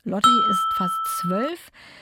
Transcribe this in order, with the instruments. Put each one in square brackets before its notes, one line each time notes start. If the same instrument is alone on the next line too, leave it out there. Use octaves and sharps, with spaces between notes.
[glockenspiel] E6 G7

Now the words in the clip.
Lottie ist fast zwölf